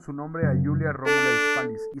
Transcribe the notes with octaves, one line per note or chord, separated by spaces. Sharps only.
F#2 C#3
D4 A4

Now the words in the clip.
su nombre a Julia Rómula Hispalis y